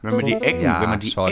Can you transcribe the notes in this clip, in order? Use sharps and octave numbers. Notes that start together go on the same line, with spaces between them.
B3
C#3
A3
B3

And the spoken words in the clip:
wenn man die Ecken, ja, wenn man die schon.